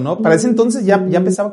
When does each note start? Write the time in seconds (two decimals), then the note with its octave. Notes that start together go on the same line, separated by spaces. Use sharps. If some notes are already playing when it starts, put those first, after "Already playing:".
0.19 A3
0.87 F#3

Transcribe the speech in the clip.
¿no? Para ese entonces ya, ya empezaba